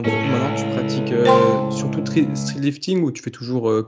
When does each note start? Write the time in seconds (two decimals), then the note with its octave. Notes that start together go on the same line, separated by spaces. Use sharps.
0.04 A2 A3 C#4 A4
0.23 C#2
1.25 C5 G5 C6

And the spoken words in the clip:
Du coup, maintenant, tu pratiques surtout street lifting ou tu fais toujours